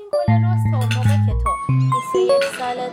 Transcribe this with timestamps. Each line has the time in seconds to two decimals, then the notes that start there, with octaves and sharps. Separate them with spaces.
0.13 D5
0.28 A2
0.65 A2
1.05 G#2
1.31 A#1
1.46 C#6
1.69 C3
1.92 C6
2.15 F#4
2.29 C#5